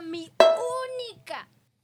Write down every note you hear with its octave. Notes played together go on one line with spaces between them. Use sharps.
E5